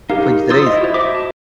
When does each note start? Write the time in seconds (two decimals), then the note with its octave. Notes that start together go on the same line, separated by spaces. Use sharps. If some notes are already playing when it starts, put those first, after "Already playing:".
0.10 D#4 G4 A#4 F5
0.50 F4 C5 C6 D#6 E6 A6
0.67 E4 D#5
0.81 F#4 C5
0.94 D#5 E5 D6
1.15 A5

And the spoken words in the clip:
Foi de três?